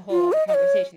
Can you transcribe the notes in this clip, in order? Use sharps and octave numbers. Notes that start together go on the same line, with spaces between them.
F4
D#5
D#5
C#5